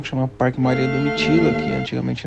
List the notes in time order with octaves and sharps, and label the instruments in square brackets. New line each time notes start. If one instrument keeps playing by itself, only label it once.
[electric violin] A3 F5
[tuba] D#2